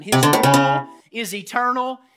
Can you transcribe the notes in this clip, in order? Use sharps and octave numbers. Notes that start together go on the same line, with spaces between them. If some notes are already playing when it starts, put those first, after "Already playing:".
C3
D3
A2
C#3
C#3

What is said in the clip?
His rule is eternal,